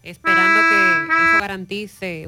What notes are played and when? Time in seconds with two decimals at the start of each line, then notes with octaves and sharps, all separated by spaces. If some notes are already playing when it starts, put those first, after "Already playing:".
0.26 E4
1.09 E4